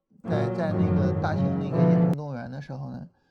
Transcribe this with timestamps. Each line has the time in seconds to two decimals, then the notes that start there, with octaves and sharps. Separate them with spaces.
0.25 A#2 F#3
0.66 G#1 F#2 A2 D#3 F3 F#3
1.27 G#2 C#3 F#3
1.70 G#2 B2 D3 E3 F3